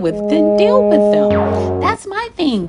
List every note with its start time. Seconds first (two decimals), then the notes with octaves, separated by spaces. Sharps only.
0.10 G#3
1.30 F#2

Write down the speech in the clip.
with, then deal with them. That's my thing.